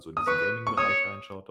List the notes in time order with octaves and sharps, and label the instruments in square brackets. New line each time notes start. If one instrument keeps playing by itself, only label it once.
[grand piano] D#6
[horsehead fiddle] B4 [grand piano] C#6
[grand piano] C#6
[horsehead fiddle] C#5 [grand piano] D#6